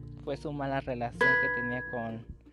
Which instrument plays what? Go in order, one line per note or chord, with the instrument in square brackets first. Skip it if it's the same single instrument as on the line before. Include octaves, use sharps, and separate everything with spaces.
[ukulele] B4 [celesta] G#6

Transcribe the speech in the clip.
fue su mala relación que tenía con